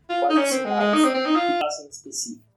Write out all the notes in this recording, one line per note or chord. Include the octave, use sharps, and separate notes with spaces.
F4
D#4
C#4
C4
G#3
G#3
D#4
C4
C4
D#4
F4